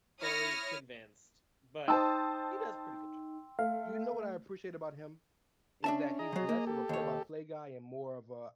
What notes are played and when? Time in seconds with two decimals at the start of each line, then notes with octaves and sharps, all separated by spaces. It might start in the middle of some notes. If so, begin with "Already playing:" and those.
0.20 E4 C#5 D#6 F6 A#6 C#7
1.88 D#4 C5 G5 A5 C6 D#6 E6
3.59 A3 F5
5.84 C#4 D4 E5 A5
6.19 G#4 D#5 A#5
6.32 D#3 F#3
6.49 A#3
6.67 G4 A4
6.89 D#2 C#5